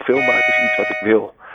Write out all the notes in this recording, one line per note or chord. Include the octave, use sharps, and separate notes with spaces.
D#5 F#5